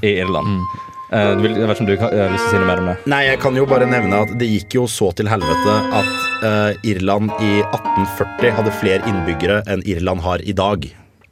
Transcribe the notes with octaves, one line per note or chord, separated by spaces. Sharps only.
C6
F4 G4 A4 C#5 E5 F5
A#3
B1 B2 G#3 A4
D#3 A#3 C4 D#4 F#5 D#6 A#6
C7
C4 B4 G#6
E6 A6
A3 D#4 C#5 G#5
D4 F5 G#5 A#5
G3 A3 D#4 A4
E3 C#5 G5